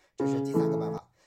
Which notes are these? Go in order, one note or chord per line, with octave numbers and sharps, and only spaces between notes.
C#3
E3 A3